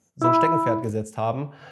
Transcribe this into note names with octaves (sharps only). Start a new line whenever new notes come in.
E4 B5 E6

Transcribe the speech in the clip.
so ein Steckenpferd gesetzt haben,